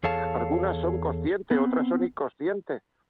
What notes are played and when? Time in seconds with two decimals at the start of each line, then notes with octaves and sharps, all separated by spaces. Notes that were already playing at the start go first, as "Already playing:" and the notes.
0.03 E2 G#4 A4 C#5 F5 A5
1.51 B3 C4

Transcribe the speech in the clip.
Algunas son conscientes, otras son inconscientes.